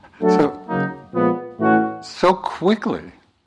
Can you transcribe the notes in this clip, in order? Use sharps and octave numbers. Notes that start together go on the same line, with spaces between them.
F#3 A3 D4 F#4 A4
C#3 F#3 A#3 D#4
A#2 F3 G#3 B3
A2 E3 A3 C#4 F#4